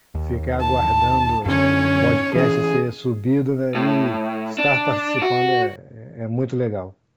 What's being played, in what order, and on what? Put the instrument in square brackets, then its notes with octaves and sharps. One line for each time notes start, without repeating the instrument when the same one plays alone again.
[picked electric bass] D#2
[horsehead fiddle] A5
[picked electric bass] F#2 D3 [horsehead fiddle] C#4 C#5
[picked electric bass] E3 C#4 [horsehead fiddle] G#4
[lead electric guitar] A2
D4
F#4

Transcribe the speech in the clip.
ficar aguardando podcast ser subido, né? E estar participando é, é muito legal